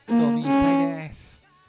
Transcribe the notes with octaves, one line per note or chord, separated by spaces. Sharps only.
A#3
C#4